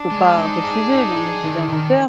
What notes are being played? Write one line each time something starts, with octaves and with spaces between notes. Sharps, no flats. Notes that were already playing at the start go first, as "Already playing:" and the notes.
Already playing: D4
G#3
D#4
G#4
D#4
G#4
D#3
D#3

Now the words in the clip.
peux pas refuser. Donc j'ai dit à mon père,